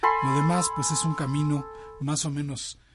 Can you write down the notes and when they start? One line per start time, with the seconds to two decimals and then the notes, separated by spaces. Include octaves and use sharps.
0.03 A4 G#5 B5 C6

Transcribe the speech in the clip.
Lo demás, pues es un camino más o menos